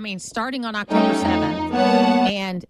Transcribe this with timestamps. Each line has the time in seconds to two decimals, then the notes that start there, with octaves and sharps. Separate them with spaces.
0.89 G3 A3 C#4 D#4 G5
1.24 F2 D#4
1.74 G3 A#3 B3 C#5 F#5 A5